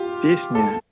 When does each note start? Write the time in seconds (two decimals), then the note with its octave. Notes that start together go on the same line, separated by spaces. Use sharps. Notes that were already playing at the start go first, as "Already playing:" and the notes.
Already playing: F4 G4
0.55 A4